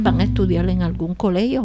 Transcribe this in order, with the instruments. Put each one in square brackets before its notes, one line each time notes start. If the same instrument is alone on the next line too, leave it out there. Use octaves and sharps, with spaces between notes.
[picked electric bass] B1 E2 A2 B3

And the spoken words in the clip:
van a estudiar en algún colegio